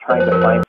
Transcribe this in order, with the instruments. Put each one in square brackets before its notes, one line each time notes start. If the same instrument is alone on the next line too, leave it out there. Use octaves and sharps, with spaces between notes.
[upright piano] F2 [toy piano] C5
[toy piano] C5
[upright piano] F2 [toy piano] A#4
[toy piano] C5